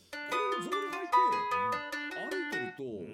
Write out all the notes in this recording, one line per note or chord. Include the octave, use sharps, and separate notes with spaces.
D4
B3 D#6
F4
D4 D6
F4
B3 B5
G#4
B3
D4
D4
F#4
D4
F#4